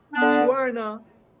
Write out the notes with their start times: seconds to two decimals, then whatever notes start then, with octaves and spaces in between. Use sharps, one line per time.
0.14 D4
0.17 B3
0.21 D3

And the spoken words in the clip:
初二呢？